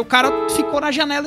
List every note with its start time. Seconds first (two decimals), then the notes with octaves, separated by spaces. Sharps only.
0.21 E4 G#4 A4 E5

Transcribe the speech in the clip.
o cara ficou na janela